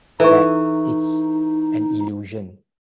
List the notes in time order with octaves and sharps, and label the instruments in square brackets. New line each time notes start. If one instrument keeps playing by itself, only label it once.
[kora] E3 [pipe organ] D#4 [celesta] A4 E5 C#6